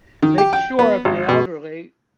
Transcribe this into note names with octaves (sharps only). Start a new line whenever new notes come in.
D#3
G4
G5
B3
G#1
B2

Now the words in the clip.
Make sure if you're elderly